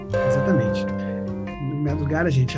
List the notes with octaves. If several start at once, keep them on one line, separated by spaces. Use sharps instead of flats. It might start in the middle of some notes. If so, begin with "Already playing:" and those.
G2 C5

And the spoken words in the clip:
Exatamente. No madrugada, gente.